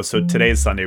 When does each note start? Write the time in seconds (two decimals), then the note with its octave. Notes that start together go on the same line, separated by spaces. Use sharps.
0.15 F3
0.49 C#2